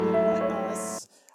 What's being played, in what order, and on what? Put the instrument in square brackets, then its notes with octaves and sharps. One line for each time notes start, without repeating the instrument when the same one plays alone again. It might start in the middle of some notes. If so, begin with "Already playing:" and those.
Already playing: [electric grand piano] G#2 F#3 A3 E4 [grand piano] A4
[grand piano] E5
C#5